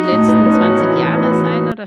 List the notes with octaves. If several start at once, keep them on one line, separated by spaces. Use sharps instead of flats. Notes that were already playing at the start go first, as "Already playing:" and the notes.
Already playing: D#4 F#4
A2
B3 D#4
B3 C#4
F#4
E3
B3
E3
F#4